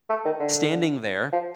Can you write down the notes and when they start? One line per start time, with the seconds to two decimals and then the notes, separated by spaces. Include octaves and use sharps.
0.10 A3
0.25 D#3
0.39 D3
1.32 F3